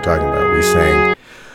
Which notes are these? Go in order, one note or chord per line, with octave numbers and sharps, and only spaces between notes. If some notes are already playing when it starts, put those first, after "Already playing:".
Already playing: C#3 E3 G#3 B3 D#4 G#4
F#2 C#3 F#3 G#4
G#4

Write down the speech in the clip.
talking about, we sang